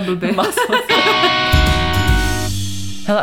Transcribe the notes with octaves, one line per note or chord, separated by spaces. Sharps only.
D#4 F#4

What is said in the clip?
blbě. Maslo. Hele,